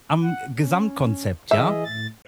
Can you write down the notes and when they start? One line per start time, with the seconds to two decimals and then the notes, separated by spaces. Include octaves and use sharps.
0.22 F#5
0.57 C#4
1.51 E3 G#4 D#5 E5
1.85 A2 A6